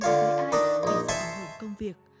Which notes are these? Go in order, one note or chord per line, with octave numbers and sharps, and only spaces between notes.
D3 F4 C#5
D#3 D4 D#4
A#1 D#4
C5 E5 G#5 A5 C6 C#6